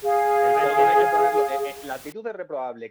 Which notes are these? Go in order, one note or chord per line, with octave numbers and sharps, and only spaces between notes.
G#4 F5